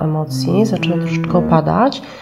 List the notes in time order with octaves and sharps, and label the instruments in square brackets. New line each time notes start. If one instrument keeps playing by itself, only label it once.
[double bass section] C3
E3
D#2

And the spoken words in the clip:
emocji zaczyna troszeczkę opadać